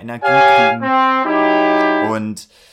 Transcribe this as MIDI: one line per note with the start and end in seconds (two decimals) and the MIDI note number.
0.23 0.70 67
0.23 0.70 73
0.23 0.70 77
0.23 0.70 80
0.81 1.20 60
1.25 2.06 54
1.25 2.06 63
1.25 2.06 64
1.25 2.06 67